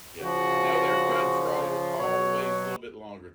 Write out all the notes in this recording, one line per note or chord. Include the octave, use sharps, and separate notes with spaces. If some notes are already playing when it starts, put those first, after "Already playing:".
C#3 F3 F#4
B2 F#3 C#5
C#5